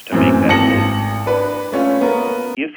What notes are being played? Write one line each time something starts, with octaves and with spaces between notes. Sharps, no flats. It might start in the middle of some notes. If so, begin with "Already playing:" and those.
F#2 A2 E3 C4
G#1 A5 A#6 C#7 F#7
D4 B4
A3 C#4 F4
B3 A#4